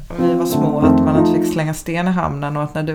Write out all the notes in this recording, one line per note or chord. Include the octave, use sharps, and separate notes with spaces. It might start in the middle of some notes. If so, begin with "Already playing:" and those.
F3 C4 F4
D3 A3 C4
F2 D#3 A3 C4
F3 A3 D#4